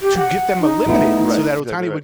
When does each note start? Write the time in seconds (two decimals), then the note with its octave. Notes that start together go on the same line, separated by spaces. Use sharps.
0.02 G4
0.17 F#5
0.60 D#4
0.86 A3 B3 E4